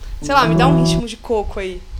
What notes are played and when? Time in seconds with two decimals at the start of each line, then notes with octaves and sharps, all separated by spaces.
0.21 D3
0.42 E3
0.54 F#3
0.63 E3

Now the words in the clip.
sei lá, me dar um ritmo de coco aí,